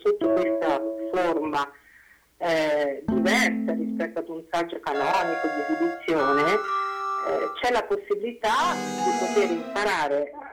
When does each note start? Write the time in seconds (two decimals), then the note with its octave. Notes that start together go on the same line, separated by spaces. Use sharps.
0.21 E4 C#5
3.08 A3 C4
4.94 C#5 D#5 F5 F#5 F6
6.18 G4 G5 D6 E6 F#6
6.64 D6 F6
8.58 D#3 G3 B3 G#4 C5 F#5
8.98 A#3 E5 G#5 D#6
9.46 C4 E5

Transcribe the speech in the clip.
sotto questa forma eh, diversa rispetto ad un saggio canonico di esibizione, eh, c'è la possibilità di poter imparare